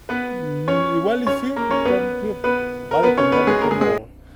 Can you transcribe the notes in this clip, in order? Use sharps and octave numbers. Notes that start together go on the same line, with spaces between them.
B3 B4
C#4 C#5
C#4 C#5
A#3 A#4
C#4 C#5
B3 B4
B3 B4
A#4
B3 B4
C#4 C#5
B3 B4
G#3 G#4
A#3 A#4
G#3 G#4
G#3 G#4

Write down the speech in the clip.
Mm, Igual y sí, va a depender de cómo